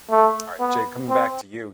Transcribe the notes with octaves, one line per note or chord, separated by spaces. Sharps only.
A3
B3
C4